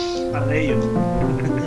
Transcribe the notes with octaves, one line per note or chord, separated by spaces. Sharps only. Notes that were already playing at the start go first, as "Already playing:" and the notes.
Already playing: F4
C4
A2
C4
A#2 A3
F3
B2
C3
D4